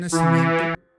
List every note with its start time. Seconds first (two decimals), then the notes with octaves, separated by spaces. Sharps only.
0.12 E3